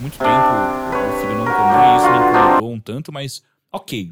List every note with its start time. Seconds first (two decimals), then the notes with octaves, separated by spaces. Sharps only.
0.20 C3 D4
0.92 B4 C#5
1.46 F#4 A#4
1.69 D3 F#3 G4
2.03 F4 F#4 B4
2.33 C4 D4 D#4 G4